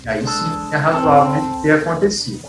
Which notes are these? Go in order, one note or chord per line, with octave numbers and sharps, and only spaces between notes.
G#3 D4 A4
C4 A4